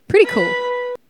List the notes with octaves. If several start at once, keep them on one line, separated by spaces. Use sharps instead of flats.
B4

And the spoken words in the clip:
Pretty cool.